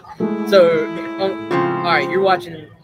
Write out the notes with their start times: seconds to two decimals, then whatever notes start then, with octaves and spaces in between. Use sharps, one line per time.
0.20 G#3 A3 E4
1.51 C#3 F3 C4 F4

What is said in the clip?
So, um, all right, you're watching